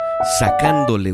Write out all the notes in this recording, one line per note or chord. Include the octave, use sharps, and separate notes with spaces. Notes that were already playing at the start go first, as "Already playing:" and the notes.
Already playing: E5
F#5
D5 F#5
G#5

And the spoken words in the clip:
sacándole